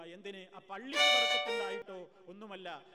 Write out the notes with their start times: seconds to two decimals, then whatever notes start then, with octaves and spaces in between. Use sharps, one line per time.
0.93 D5 F#5
1.46 A#4